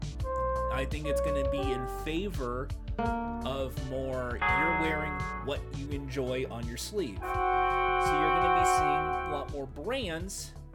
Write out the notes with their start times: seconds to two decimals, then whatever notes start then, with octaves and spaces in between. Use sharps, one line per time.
0.25 C5
1.05 C#5
1.58 G4
2.98 A#3
4.42 F#3 G#4
7.22 F#4 C5 E5 F#5 G5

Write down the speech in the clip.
I think it's going to be in favor of more you're wearing what you enjoy on your sleeve. So you're going to be seeing a lot more brands